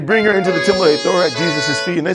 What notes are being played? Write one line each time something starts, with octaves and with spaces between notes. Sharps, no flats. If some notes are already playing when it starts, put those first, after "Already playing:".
F5
F#3 B3 G#4 C#5
A3 B4 C#5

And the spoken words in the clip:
bring her into the temple, they throw her at Jesus' feet, and they